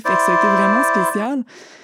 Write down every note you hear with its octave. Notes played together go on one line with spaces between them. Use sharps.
E4 C5 D5